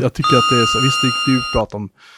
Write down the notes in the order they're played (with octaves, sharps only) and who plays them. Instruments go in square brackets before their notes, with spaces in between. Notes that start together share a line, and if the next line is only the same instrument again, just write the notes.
[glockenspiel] D#6 [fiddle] F6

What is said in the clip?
jag tycker att det är så, visst det är ju prat om